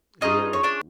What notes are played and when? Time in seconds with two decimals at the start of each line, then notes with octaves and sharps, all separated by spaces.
0.21 C#4 D#4 F4 G#4 D#5
0.53 C#5
0.63 D4 D5